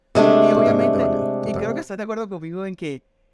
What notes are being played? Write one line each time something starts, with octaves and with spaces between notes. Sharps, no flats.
C3 G#3 A3 D4